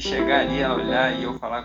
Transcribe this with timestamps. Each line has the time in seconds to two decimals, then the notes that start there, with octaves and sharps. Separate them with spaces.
0.05 G3
0.19 E4
0.33 C4
0.47 E3
0.61 G3
0.76 E4
0.88 C4
1.02 E3
1.17 G3